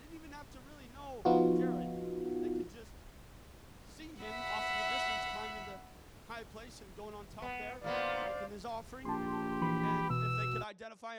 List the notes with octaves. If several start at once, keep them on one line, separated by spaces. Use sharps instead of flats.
F3 B3 D#4 F4 F#4
E5 F#5 B5
B3
A#2 A#3 B3 C5 D5 F5
A#1 G4 A5 C6
E3 B5
B2 E6